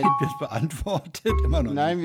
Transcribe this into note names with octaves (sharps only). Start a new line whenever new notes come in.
G#5 C#6
C#2 G4